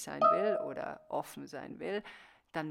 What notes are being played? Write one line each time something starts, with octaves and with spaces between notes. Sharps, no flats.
D#5 E5